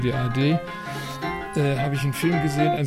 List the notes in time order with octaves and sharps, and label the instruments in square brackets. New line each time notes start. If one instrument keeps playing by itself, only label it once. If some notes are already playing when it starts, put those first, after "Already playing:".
Already playing: [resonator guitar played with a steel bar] G#3
C#3 G#4
C4
C5
F3
G#3
C#3
G#4
C4
F3 G4
G#3
C#3
C#3
G#3
C#4
G#4
C#3 G4
C#3
F4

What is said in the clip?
die ARD, äh, habe ich einen Film gesehen, einen